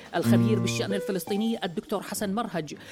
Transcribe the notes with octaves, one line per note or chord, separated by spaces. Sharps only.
A#2
B4
G5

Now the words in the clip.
الخبير بالشأن الفلسطيني الدكتور حسن مرهج.